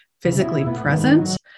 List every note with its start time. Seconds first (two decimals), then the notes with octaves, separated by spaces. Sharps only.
0.25 C#3
0.32 C3
0.39 B2 E4
0.66 A2 B3
0.86 G2
0.92 G#2 D#3
1.19 F#3